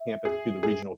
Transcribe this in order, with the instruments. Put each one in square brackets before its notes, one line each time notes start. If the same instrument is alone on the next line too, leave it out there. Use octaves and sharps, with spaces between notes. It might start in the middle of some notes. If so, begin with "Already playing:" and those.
Already playing: [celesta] E5
[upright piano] G#4
G#4